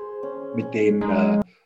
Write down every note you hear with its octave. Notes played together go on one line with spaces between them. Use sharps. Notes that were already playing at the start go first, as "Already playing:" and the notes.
Already playing: G#4 C5
C#4
C#4
G#3 D#4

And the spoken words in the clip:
mit den, äh,